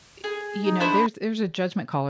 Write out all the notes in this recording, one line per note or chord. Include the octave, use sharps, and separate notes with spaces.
G#4
D#4
B3 D4 E4 C5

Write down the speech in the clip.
you know there's there's a judgment call.